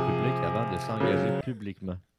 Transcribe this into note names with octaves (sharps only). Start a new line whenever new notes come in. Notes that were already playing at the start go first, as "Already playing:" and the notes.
Already playing: C3 F3 G#4
C#3 F#3